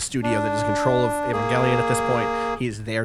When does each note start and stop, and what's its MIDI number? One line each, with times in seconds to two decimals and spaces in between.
0.23 1.31 62
1.33 2.54 58
1.33 2.54 68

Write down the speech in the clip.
studio that is in control of Evangelion at this point. He is their